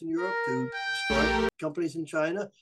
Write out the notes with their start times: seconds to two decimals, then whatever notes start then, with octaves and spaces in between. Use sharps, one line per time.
0.18 A#4
0.74 G5
1.10 A#1 A3 G4 A#4